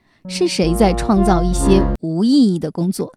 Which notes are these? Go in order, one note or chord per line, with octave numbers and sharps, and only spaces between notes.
F#3
G#1 A#2
F#1 F4
C#2 F3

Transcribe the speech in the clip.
是谁在创造一些无意义的工作？